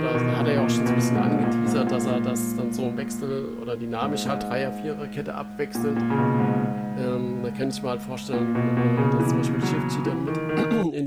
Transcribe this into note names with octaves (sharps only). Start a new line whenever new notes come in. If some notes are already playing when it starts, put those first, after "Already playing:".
Already playing: D#3 E3
B2
A#2
A#2
B2
G#2
A#2
G#2
A#2
A#2
G#2
G#2
A#2
A#2
C#3
B2
G#2
A#2
B2
B2
C#3
E3
F#3
E3
D#3
D#3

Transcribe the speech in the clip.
da, hat er ja auch schon so ein bisschen angeteasert, dass er das dann so im Wechsel oder dynamisch halt Dreier-Vierer-Kette abwechselt. Ähm, da könnte ich mir halt vorstellen, äh, dass zum Beispiel Shifty dann mit in